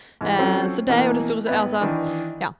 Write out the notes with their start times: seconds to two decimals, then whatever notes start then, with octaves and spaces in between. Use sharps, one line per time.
0.21 G#2 E3
0.39 F#3 C4 C#4 F4 A4 C5
0.89 B2 E3 A#3
1.47 G#1 B3 B4
1.81 D#3 E3 D4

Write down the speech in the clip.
Eh, så det er jo det store Altså, ja.